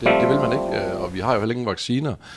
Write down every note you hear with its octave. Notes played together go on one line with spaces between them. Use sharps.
F3 G3 A3 C4 F4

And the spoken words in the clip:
Det, det vil man ikke, øh, og vi har jo heller ingen vacciner